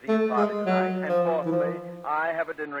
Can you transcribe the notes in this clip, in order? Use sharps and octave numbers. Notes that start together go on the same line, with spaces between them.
A3
G#3
F#3
F3
E3
F3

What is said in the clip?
Eve party tonight. And fourthly, I have a dinner